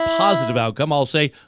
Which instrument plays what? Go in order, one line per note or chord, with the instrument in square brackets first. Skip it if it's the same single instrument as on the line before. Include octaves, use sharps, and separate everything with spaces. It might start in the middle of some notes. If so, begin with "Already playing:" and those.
Already playing: [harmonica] E4